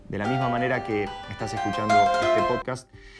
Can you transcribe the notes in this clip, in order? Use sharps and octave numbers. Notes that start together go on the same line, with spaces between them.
G4 F5
B4
D5
G4
G4
B4
D5
G4
F4 G5
C5
F4 F5
C5
F5
F4 E5
C5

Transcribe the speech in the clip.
de la misma manera que estás escuchando este podcast,